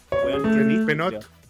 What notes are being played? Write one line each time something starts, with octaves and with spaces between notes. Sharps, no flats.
C#5
C#4
G#4
A3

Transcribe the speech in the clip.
Weón, que Pen- triste, penot. culiao.